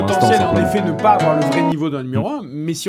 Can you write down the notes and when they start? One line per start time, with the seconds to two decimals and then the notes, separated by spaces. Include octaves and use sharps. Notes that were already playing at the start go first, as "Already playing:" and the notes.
Already playing: A2 G#4
0.08 B3 F#4
0.24 F#4
0.35 A2
0.40 E4
0.56 F#3
0.77 A2
0.99 B3
1.19 D#3 E4
1.42 C#4
1.52 D#4